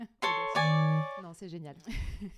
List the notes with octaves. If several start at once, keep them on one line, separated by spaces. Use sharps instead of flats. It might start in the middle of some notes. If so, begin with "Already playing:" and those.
A4 C#5 C6
D#3 C#5 D5 G#5